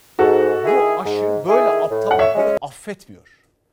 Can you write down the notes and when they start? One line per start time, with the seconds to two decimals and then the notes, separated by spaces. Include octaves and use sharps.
0.19 G#2 F#4 A4
0.62 D#3 A3 E4 G#4
1.05 G#2
1.48 D#3 A3 E4 G#4
1.91 A2
2.11 F#5
2.19 C#5 E5
2.34 G#3 C#4